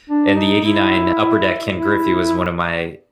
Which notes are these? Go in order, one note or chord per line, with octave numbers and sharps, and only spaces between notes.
D4
D#4
E4
E4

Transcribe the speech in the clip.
And the 89 Upper Deck Ken Griffey was one of my